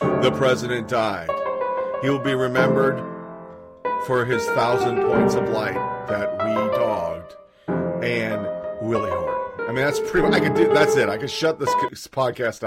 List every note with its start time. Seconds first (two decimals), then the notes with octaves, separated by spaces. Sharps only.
0.01 D2 C3 D#3 F#3 A3 C#5
1.29 C#5
1.46 C5
1.61 B4
1.77 C5
1.94 C#5
2.08 C#5
2.25 D#5
2.57 F2 C3 E3 A3 C5
3.85 B4
4.32 A#4
4.48 A#4
4.72 G4
4.80 F#4
4.96 G4
5.04 A4
5.12 C#2 B2 G3 A#4
5.75 B4
6.08 D#5
6.40 E5
6.56 C5
6.72 D5
6.88 D#5
7.68 F2 C3 E3
8.31 D#5
8.64 D#5
8.95 C#5
9.11 C5
9.27 B4
9.59 A#4
9.91 A4
10.17 G#4
10.22 G2 E3 G#3 A4
10.39 G#4
10.55 A4
10.71 G#4
10.87 A4
11.67 B4